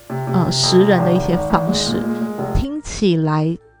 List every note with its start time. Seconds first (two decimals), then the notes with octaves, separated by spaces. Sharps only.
0.10 C3
0.27 C3
0.46 C3
0.63 F2
0.81 C3
0.98 G#1
1.16 G#1
1.33 G#1
1.50 G#1
1.67 G#3
1.86 A#2
2.04 G#3
2.21 G#3
2.38 F1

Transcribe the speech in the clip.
呃食人的一些方式，听起来